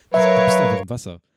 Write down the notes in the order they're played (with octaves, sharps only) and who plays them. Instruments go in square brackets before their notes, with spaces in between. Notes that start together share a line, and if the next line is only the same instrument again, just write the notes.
[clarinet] F#3 [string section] A#4 C#5 F5 [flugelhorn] B4 [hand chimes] E5